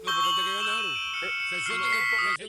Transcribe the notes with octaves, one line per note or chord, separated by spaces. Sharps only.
C#6 E6 G6 G7
G7
F#7
C#6 E6 G6 E7
D#7
D7
C#6 F6 C#7
C#7
C#6 F6 C7
C7
B6
D#6